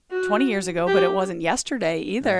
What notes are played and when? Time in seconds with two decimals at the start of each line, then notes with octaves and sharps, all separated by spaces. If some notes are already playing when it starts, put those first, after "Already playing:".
0.10 F#4
0.87 G4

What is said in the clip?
20 years ago, but it wasn't yesterday either.